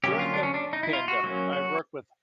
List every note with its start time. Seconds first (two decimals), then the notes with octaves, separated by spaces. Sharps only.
0.04 D3 F#3 A#3 C#4 G4
0.19 F4
0.33 D4
0.43 C#4
0.54 D4
0.73 D#4
0.83 E4
0.93 F4
1.08 F#4
1.23 F#3 A#3 C#4
1.53 F#4